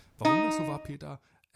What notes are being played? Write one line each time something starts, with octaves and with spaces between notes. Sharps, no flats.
D#4